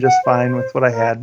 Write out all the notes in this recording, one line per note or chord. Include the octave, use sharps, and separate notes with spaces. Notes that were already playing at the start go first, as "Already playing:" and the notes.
F#5
C5
A#4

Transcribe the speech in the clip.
just fine with what I had.